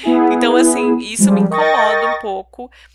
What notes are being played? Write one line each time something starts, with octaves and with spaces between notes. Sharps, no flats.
B3 E4 G#4
F3 G3 G#3
A#4 D#5 G5 C#6 A6 A#6